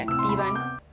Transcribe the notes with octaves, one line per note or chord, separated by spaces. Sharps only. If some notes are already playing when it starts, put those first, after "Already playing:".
Already playing: A2
C3 E6
C6
C3 B5
C3 D6
B3 G6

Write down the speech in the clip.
activan